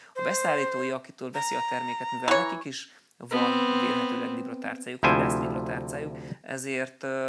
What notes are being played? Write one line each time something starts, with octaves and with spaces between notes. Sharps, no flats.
C5
A#5
E3 C#5
B3 C4
D2 C3 F3 E4 C5 G#5